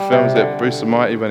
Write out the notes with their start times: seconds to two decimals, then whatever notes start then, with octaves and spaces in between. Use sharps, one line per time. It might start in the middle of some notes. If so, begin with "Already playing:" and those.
Already playing: G3
0.12 C3
0.36 D3